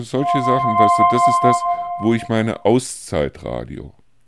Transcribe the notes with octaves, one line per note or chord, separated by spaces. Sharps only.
F5 C6